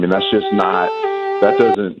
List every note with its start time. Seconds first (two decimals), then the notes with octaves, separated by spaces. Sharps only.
0.12 G4
0.42 G4
0.73 A4
1.04 G4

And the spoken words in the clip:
mean, that's just not. That doesn't,